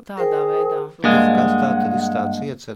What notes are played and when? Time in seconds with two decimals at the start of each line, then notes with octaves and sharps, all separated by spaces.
0.17 G#4 A#4 C5 G5
1.04 G2 G#3 A#3 F5 F#5